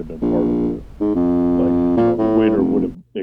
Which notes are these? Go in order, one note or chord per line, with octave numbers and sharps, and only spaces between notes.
A#1
G#2
F2
A#2
A2
F1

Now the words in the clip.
have been part of it. Like, Yeah. you know, the waiter would have